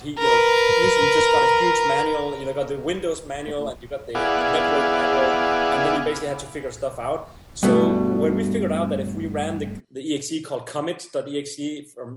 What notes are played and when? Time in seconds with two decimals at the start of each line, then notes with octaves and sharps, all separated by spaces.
0.18 A#4 B4
4.15 B3 E4 G#4 D5 F5 F#5
7.63 G2 B2 A3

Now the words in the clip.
He, you know, usually just got a huge manual. You know, got the Windows manual mm-hmm. and you got the, the network manual, and then you basically had to figure stuff out. So when we figured out that if we ran the, the exe called commit.exe from